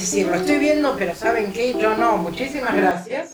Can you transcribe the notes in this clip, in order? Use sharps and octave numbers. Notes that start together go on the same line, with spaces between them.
D4
E4
F#4
E4 G4
E4 G4
E4 G4
A4
E4 G4
D4 F#4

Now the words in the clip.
decir, lo estoy viendo, pero ¿saben qué? Yo no, muchísimas gracias.